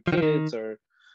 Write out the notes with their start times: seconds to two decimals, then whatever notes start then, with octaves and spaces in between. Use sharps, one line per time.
0.07 F3
0.12 D#3
0.17 F3
0.22 D#3